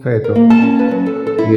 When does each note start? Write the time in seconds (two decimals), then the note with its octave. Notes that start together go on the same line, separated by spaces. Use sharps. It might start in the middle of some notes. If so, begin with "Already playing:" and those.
0.24 A#4
0.36 A#3
0.50 A5
0.62 C#4
0.79 B4
0.91 F#3
1.06 A4
1.27 A4
1.38 E4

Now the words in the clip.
feto y